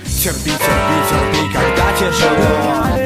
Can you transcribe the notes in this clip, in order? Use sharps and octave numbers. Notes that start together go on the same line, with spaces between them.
G3 A3 B4 C#5 E5 A#5 B5 E6
F3 G#3 F4 A#4
D#3 A#3 D#4 C5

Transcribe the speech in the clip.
Терпи, терпи, терпи, когда тяжело